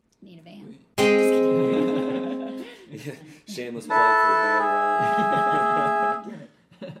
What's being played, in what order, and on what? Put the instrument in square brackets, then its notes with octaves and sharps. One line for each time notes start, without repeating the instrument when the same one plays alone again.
[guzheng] G#3 C4 D#5
[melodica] E4 A4 B4 A5
G#4 E5